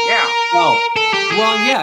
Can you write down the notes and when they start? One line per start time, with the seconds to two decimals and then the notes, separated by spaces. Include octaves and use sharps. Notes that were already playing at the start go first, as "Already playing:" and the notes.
Already playing: A#4
0.96 A4
1.14 G4
1.32 G#4